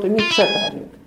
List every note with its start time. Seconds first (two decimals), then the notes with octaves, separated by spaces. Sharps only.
0.20 F4
0.31 E4
0.42 G#5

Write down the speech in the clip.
hogy mit söperjünk.